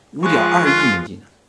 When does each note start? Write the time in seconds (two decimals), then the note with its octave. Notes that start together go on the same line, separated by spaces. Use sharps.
0.23 F3 G#3 C#6 F#6
0.65 F4